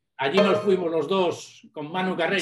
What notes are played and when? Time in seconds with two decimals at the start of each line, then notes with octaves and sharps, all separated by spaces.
0.37 A4 C5 D#5